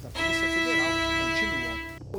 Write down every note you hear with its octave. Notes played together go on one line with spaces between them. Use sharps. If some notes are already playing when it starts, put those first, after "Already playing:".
E4 E5